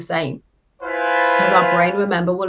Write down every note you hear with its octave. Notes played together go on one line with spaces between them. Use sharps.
E4 F4 B4 C5 F5 G#5